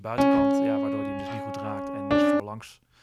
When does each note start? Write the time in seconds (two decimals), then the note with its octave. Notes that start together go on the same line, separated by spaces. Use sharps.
0.18 C#4
2.11 D4